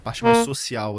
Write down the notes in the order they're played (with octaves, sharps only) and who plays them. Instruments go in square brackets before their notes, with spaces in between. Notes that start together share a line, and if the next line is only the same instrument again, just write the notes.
[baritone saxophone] A#3